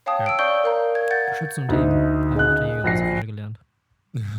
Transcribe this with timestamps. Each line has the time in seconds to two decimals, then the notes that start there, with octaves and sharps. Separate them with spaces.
0.06 C#5 F5 G5 A5 D#6
0.26 E6 D7
0.39 D5 F5 C#6 G6 D7 G7
0.64 A#4 F5 A#5
0.95 G#6
1.11 F#5 G6 A6
1.69 D2 D#4
2.35 C#3 D#5 F#6
2.84 A#1 A#6 C7